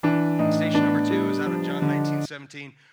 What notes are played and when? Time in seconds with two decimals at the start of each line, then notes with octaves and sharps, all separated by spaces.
0.03 E3 D4
0.39 A2 D#4
0.74 B3 D4
1.11 G3
1.46 F3
1.82 D3